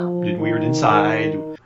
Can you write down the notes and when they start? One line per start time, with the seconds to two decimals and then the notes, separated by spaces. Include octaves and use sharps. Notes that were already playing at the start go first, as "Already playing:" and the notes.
Already playing: F3
0.38 D#3
0.87 D#3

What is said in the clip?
d'une weird inside ou